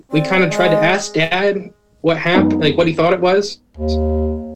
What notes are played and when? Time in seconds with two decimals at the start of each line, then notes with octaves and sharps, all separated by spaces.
0.11 C4 D5
0.51 G#3 D#5
2.35 F#2 G#3 B3 D#4
3.77 D#2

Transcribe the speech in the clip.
We kind of tried to ask dad what happened, like what he thought it was.